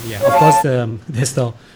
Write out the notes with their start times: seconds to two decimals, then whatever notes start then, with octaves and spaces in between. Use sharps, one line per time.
0.23 C#5
0.29 F5
0.35 A5